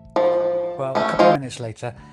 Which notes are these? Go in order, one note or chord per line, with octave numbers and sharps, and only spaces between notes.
F3
A3 C#4
G#3 F4 C5